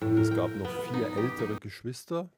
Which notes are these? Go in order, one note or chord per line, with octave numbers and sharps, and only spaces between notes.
A2
A#4
G5
B3
B3
D#4
G4
D#4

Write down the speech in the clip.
Und es gab noch vier ältere Geschwister.